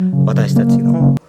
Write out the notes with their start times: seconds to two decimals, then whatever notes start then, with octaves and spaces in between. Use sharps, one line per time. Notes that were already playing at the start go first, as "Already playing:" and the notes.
Already playing: F#3
0.13 C#3
0.56 A#3
1.00 C#3